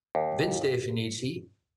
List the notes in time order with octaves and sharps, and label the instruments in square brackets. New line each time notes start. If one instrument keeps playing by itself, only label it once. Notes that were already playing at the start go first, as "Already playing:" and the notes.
[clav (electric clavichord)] D#2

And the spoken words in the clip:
winstdefinitie